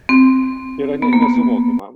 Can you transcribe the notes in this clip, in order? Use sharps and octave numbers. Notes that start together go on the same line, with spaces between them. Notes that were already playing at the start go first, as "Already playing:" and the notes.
C4
B3
A#3
B3